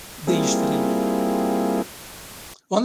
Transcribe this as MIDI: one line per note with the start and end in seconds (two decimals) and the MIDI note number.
0.27 1.82 55
0.27 1.82 58
0.27 1.82 60
0.27 1.82 64
0.27 1.82 65
0.27 1.82 68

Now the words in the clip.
değiştiriliyor. Onun